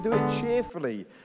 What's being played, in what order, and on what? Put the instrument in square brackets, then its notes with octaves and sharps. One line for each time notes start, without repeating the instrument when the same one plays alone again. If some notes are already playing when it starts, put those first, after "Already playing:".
Already playing: [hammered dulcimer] D4
[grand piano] D3 G#3 B3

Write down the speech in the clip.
Do it cheerfully.